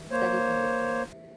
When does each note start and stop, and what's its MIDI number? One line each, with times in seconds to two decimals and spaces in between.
0.11 1.02 58
0.11 1.02 72
0.11 1.02 73